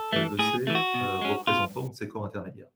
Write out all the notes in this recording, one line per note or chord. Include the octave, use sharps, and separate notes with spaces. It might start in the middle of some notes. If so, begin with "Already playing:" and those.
Already playing: A4
E3 A3
A2 G#4
E3 A3
F#4
B2
G#3 C#4
B2 F4